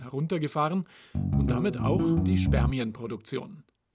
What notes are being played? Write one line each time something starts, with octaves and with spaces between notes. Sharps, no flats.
F#1
C#2
B2
A1
E3
F#2
C#2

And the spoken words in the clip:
heruntergefahren und damit auch die Spermienproduktion.